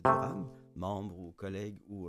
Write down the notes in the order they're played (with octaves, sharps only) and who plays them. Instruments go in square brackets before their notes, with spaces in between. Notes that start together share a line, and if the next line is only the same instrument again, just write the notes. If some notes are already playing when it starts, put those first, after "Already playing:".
[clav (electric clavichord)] C3 A3